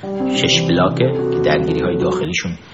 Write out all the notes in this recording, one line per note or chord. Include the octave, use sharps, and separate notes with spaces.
G3
C4
C3
E3
C3
C3
A4
F#4
F#4
F#3
A4
F#3
F#3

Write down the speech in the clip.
شش بلاکه که درگیری های داخلیشون